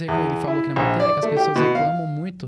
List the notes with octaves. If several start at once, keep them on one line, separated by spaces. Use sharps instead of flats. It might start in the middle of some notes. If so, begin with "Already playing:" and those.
E2
E4
A#1
D5
A3
G4
B2
F5